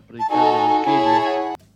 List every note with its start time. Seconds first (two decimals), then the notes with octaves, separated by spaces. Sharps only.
0.20 A5
0.30 D#4 F#4 A4 G#5
0.58 G#5
0.85 E4 G#4 C#5 G#5
1.04 A5
1.22 G#5
1.27 F#5